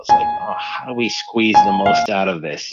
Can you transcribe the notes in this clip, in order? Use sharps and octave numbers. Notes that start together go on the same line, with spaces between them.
G#5
G#5
F5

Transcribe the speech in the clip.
It's like, oh, how do we squeeze the most out of this?